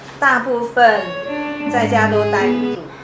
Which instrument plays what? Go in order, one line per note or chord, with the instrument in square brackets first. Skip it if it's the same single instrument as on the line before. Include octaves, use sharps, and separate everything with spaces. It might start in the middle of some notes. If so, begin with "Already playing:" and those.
[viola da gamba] C#5
D4
G#2
G#4
B3